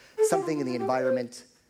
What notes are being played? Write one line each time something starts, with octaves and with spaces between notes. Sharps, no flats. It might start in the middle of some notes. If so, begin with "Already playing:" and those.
A4
G4
F4
F4
F4
G4
B4
D5
C5